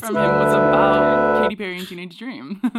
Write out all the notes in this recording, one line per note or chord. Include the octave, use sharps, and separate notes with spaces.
D2 D3 B4 E5